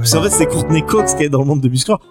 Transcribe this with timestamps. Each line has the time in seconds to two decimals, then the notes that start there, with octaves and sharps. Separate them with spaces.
0.12 D2 D5
0.32 A4
0.41 B4
0.56 D2
0.70 A4
0.98 C#3 F#4